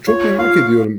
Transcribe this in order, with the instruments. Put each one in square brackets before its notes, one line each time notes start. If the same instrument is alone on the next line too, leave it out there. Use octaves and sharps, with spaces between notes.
[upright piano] F4 [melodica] C#5
[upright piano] F4 [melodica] F5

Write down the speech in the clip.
Çok merak ediyorum.